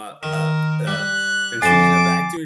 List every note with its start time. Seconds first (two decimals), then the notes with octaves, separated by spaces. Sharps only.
0.23 D#3 A#4
0.87 G3 F#6
1.62 F2 C5 G#5 D6 A6 C7